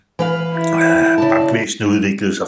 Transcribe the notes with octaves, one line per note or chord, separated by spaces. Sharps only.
E3 B4 F5
E4
C#3 D5 A5